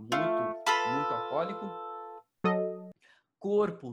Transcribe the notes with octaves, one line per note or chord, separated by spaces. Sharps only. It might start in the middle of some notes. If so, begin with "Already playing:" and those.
A3 F4 F5
F4 A4 B4 A5 B5
F#3 A4 D#5